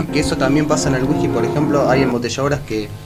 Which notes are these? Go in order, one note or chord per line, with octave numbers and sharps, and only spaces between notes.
C#3 F#3 C4
F#2
D#3 F#3 C#4
C3
F#3 C4 F4
C#2
C#3 F3
A#2
F#3 A#3 F4 G#4
C2
C3 D#3 F#3 C#4
C#2
C3 F#3 A#3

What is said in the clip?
Que, que eso también pasa en el whisky, por ejemplo, hay embotelladoras que